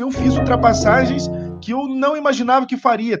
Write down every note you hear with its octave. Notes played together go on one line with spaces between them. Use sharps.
E1 E2 C3 D#3 C#5
D#5
E5
F2 D3 F3 E5
D#5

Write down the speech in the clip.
Eu fiz ultrapassagens que eu não imaginava que faria.